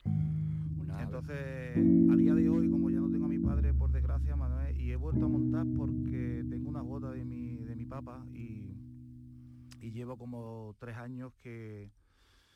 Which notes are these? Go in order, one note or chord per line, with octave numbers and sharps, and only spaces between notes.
G#2 D#3 G#3
G#2 F3 A#3 C#4 E4
C#2 B2 G#3
B2 G#3 B3 D#4